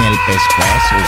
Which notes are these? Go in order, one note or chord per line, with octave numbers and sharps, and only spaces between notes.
B5
A#5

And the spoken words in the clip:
el pescuezo